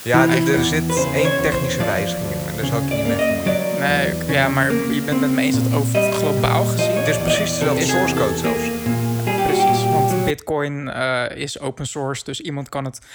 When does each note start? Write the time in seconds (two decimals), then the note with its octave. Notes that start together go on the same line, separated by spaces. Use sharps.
0.14 E3
0.55 E2
0.90 B4
0.97 C#3 C5
1.19 C5
1.25 C#5
1.38 E2
1.52 C5
1.80 F3 D5
2.21 D2
2.63 C#3
2.91 D5
3.05 A#3
3.19 D#5
3.46 F#3 D5
3.88 E2
4.29 C#3
4.70 A#3
5.12 C4
5.54 A#2
5.95 G3 D#5
6.37 A#2
6.79 F3 D#5
6.97 C#5
7.06 D5
7.20 E2
7.28 D#5
7.34 D5
7.61 C3 A4
7.89 G#4
8.03 E2
8.17 A4
8.45 A#3 G#4
8.86 A#2
9.27 G3 G#4
9.38 G4
9.49 F#4
9.60 G4
9.69 A#2
10.10 F#3